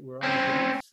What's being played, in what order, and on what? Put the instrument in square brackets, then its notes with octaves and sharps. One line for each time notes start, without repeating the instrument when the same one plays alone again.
[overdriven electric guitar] C4 C#4